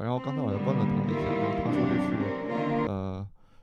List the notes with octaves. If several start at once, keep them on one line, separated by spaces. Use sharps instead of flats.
C4
A#2 D3 G3 A#3 B3
D#3 G3 A#3 E4 F4 A#4
E2 G2 C3 F#3 D4 G4
C4 C#4 A#4
D3 D#3 A#3 F4 A#4